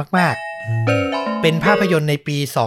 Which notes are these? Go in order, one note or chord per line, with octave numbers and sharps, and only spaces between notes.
E5 G#5 A#6 E7
C#4 B4 C5 D5 C#7 F7
E5 G#5 B5 C6
A3
G#4 A#4 C#5 D5 C#6